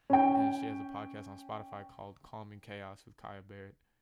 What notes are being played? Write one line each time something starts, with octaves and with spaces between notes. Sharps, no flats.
C#4 G5